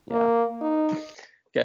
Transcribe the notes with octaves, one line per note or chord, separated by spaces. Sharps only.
A#3
D#4